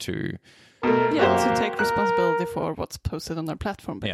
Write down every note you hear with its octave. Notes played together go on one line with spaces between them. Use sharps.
B2 A3 A#4
A#3 F#4 G4 C5
A#4 F#6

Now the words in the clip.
to. yeah to Um, take responsibility for what's posted on their platform Yeah.